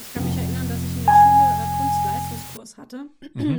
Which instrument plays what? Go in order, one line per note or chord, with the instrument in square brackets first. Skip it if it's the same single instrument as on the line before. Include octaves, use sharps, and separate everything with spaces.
[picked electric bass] F1 F2
[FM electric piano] G#5